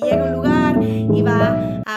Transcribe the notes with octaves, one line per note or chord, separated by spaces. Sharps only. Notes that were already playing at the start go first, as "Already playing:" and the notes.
D5
E2 E5
B2 F#3 C#4 E4
A2
E3 G#3
B1 E5